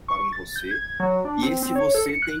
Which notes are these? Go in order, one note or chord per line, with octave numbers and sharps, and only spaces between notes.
C#6
A6
G6
G#6
F#3
D4
C4
C4
C#5
A4
C#7
F#6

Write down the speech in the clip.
para um você, e esse você tem